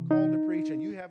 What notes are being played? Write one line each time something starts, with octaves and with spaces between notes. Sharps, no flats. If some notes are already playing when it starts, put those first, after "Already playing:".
Already playing: C3 E3
D#4